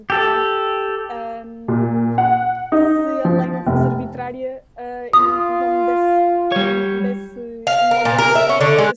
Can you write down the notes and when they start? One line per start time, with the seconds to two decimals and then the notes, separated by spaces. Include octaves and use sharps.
0.10 G4 A4
1.68 A#2
2.18 F#5
2.72 D#4
3.25 F3
3.67 F1
5.13 F4 D#6
6.52 G3 C#5
7.67 F5
7.91 A#4
8.05 A#2
8.18 A#4
8.35 E5
8.49 C#4
8.61 D3
8.78 G#3